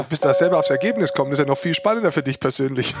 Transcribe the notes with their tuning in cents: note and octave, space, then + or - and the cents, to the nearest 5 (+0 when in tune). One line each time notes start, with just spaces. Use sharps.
C#5 +0 F#5 +0